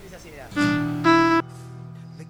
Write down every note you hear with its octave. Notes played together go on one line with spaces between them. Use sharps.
D4
E4